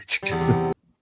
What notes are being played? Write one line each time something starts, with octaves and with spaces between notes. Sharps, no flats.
G3
E2
C3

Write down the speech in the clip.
açıkçası.